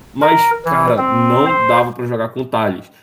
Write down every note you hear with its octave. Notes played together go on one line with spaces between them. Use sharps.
A#4
E3
C4
C5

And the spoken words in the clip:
Mas, cara, não dava para jogar com o Thales.